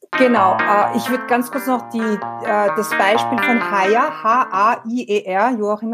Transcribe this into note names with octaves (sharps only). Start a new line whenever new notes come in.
F3 C4 D#4
A2
F3 A#3 D#4
A#2
A3 C4
D#3
G3 A#3 D4
A#2
G3 A#3
A#2
A3 D#4
D#3
A#3 D#4
A#2
G3 D4
F3
C4 D#4
D#3
A3 D4
C3